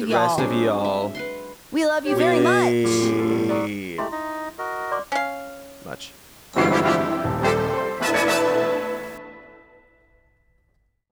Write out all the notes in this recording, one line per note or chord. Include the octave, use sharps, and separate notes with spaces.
F#4 G#5 B5 D6
F#3 G#3 C4 D4
E5
B4 F#5 C6
G4 C#5
D#5
F#2 F3 F#3 F4 G#4 D6
A2 C4 F#4 G#4
C4 C#4 E4 F4 A4
G2 B2 F3
D5 E5 F#5 A#5 C#6 D#6
G#3 A3 E4 G4 E5 C6
D#4 D#5
F#4 A#4 D#5
D5 C6 D6
C#4 F5
G1 E3 G#3 F#4 C7
D#1
C5 C6
D5 G#6 C#7